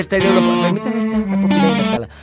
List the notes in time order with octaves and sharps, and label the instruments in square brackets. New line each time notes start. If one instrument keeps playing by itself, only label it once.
[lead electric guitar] F3 [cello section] A#3
[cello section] A3
G3
[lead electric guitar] D4
C#4
A#3
A3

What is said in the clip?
Está ahí de- Permítame esta, esta pupila dilatada.